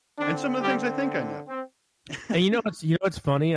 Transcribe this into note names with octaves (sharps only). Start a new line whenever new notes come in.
D3 C4 D4
G3 G4
C4